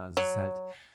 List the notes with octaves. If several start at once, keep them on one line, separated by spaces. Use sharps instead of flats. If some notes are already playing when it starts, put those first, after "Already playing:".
F#3